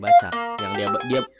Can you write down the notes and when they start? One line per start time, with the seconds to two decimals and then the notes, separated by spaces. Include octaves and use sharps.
0.07 F5
0.19 F#6
0.32 A#3
0.58 A4
0.74 G4
0.87 E6
1.00 G#5
1.13 A4